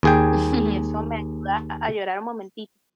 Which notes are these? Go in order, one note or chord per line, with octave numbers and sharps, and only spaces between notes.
D#2 G#4 G5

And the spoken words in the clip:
y eso me ayuda a llorar un momentito,